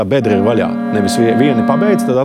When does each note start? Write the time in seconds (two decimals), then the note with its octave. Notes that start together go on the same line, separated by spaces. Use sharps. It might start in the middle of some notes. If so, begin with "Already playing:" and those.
0.22 C#3 G3 A#3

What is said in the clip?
tā bedra ir vaļā. Nevis vie- vieni pabeidz, tad